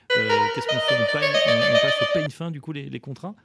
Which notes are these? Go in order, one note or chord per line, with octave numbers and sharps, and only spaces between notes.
B4
A#4
D#5
D5
D5
C#5
D#5
D5
D5
D#5
D5
D5